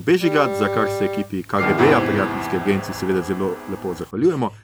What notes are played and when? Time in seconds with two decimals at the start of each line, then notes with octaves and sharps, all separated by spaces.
0.21 G3
1.59 E2 D#3 G3 D6 F6 C7
1.78 E2 G#2 C3 E3 E4